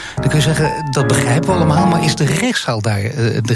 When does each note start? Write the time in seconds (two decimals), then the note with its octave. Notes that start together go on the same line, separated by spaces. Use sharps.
0.17 B1
0.64 A5
0.99 A#2 C#3 C#4 D4 G#4 G#6
1.49 A1 F#2 F#3 A3 C5 C#5
1.75 A2 D#3 F3 F5 G#5 C#6
2.26 G3